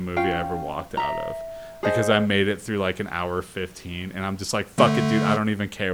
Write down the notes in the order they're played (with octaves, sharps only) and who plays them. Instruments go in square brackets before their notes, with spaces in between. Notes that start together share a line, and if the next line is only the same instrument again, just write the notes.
[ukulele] C#4 F4 F5 G5
E5 A#5
G#4 A4 C5 D#5
[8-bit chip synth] D3 A3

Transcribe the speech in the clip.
movie I ever walked out of because I made it through like an hour 15 and I'm just like fuck it dude I don't even care